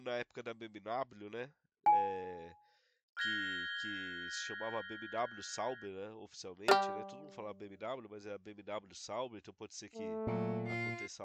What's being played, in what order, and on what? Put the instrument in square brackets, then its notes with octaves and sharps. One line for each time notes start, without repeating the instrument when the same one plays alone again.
[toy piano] G#5
[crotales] F6 F#6 G#6 A#6 G7
[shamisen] G3 G4
[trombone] A3
[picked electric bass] A#2 [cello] F#3
[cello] F4